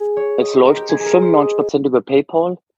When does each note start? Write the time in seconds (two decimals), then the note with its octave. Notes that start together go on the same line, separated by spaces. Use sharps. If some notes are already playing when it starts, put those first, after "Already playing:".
Already playing: G#4
0.17 C#5
0.41 D#5
0.53 C5
0.65 A#4
0.77 G4
0.89 G#4
1.00 G#4
1.06 A#4
1.22 C5
1.37 D#5